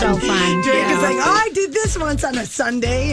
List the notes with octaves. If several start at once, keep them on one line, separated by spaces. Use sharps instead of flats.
B2 A4
A4
B2 B4
C5
A2
B2
C3
B2
D#3